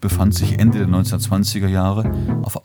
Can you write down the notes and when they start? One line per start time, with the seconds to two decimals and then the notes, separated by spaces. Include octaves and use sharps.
0.11 F2
0.42 G2 A#2 D3
0.67 G#2 C3 B3
2.04 B1 F2 C3 G#3
2.28 A#2 D#3 A3 B3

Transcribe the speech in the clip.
befand sich Ende der 1920er Jahre auf